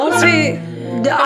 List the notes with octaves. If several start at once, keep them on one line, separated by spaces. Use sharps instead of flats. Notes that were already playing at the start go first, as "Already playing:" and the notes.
A2 F4
E3
A#2
F3